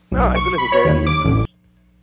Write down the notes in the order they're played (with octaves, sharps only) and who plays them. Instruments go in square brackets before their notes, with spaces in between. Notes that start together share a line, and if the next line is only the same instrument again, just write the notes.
[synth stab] B1
C#6
B5
C#5
D#2
D6
A1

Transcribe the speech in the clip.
No, eso le sucede a alguien más.